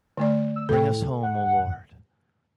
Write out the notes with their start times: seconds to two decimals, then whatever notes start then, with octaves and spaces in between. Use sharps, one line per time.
0.17 D3 A3 D5
0.56 E6
0.69 A2 A4 G5
1.22 F#5